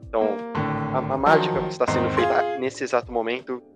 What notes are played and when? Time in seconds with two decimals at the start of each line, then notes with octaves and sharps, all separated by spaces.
0.21 A#3
0.55 G#1 A2 D3
1.26 D#3 F3 F#3
1.88 E2 G#2 D#3 C4 C6 C7
2.17 F4 G#4 C6